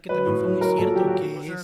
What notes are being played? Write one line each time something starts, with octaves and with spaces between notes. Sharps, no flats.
F#3 B4
A2
F#3
F#3 A#4
A#2 A4
F#3 G4
F#4